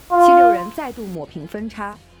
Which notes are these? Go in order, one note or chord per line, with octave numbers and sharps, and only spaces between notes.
F4